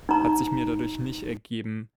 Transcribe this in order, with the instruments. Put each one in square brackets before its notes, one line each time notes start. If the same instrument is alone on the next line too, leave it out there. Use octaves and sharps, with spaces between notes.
[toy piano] D#4 A#5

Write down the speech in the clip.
hat sich mir dadurch nicht ergeben.